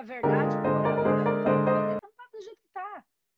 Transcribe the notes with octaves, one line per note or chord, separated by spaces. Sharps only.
D3 G#3 G4 A#4
F4 G#4
D3 G#3 C5 D#5
A#4 D5
A#4
D3 G#3 G#4 C5
A#4 D5
D3 G#3 C5 D#5
C5 D#5